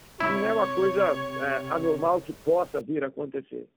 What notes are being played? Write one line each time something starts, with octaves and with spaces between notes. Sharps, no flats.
C3 E4 C#5